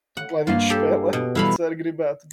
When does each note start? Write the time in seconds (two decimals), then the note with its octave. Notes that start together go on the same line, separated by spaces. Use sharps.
0.17 F#5
0.47 G2 A#3 F4 F5
0.70 G4 A4
1.13 B2
1.35 E3 G3 E4 A4 F5 B5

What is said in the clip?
lai viņš spēlē, pats arī gribētu.